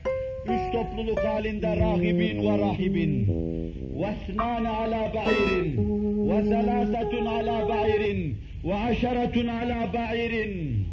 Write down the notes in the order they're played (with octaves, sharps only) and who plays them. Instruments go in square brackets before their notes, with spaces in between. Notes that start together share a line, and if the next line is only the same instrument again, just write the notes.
[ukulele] C5
F#4
D5
[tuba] F3
G#2
G3
E2
C2
[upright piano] D6 A#6
[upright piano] A2 B3 C4 [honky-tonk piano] A3 B4 A#6 [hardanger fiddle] E5
[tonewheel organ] G#3
G#4